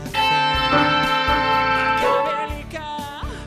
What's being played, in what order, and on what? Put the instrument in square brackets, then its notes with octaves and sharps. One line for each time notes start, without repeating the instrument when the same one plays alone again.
[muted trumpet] C4 [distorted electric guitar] A4
[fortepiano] D#3 D4
D4
B4 C#5